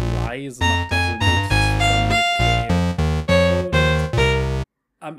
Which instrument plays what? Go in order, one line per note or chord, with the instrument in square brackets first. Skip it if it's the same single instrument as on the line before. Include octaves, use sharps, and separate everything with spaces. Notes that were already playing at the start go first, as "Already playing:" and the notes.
Already playing: [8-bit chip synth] A#1 A#2
[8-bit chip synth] F2 [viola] A#5
[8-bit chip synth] F2 [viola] G#5
[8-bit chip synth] G2 [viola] A#5
[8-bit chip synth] F2
G2
[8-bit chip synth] G#1 G#2 [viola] G#5
[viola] F5
F5
[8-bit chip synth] A#1 A#2
F2 F3
D#2 D#3
[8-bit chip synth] F2 F3 [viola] C#5
[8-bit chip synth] D#2 D#3 [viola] C5
[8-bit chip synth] A#2
[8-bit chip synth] C2 C3 [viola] A#4